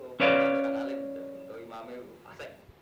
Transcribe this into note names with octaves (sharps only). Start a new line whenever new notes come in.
C#4 B4 C#5 D5 F5